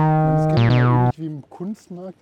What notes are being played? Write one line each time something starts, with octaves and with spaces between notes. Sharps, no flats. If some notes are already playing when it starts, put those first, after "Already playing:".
Already playing: D#3
A#2
B2